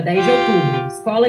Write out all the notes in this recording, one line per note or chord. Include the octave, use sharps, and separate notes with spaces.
F4 G4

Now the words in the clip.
10 de outubro. Escola